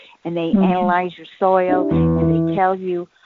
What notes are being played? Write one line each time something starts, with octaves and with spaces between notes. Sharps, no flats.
D4 E4 G4
E2
E3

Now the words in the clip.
and they Mhm. analyze your soil, and they tell you